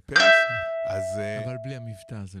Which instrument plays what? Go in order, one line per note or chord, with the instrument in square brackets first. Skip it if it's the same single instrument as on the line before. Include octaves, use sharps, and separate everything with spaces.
[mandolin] E5 G6